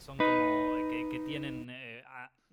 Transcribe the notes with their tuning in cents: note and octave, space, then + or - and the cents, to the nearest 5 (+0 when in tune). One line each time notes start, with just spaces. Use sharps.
D#4 +0 B4 +0